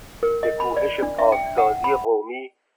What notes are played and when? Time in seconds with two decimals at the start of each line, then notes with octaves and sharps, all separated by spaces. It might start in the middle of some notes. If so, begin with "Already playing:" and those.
0.23 A#4
0.43 D#5
0.60 B5
0.77 D5
1.03 D4
1.18 E5
1.32 G5
1.58 F#5
1.84 B5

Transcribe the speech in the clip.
نکوهش پاکسازی قومی